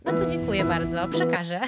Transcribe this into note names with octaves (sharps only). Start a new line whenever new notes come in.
E3 B3 E4 B4
E3 B3 E4 B4
E3 B3 E4 B4